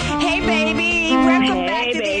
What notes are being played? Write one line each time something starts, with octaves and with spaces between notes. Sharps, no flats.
D4
A3
C4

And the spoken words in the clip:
Hey, baby. Welcome Hey, back to the baby.